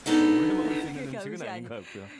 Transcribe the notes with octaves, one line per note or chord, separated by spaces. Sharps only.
B3 D4 D#4 A4 F#5